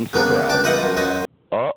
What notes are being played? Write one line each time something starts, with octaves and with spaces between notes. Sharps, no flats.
C#3 A#3 B3 D4
C#2 D4 A5 D6
F4 B4 C5 D#5 E5 F#5
F#2
F#2 F#3 C5 D#5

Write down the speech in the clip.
and silver out. Uh